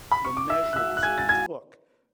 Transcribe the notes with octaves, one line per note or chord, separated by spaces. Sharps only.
B5
C#6
D6
E5 E6
F#6
E5 E6
F#6
G#5 G#6
A6
G#5 G#6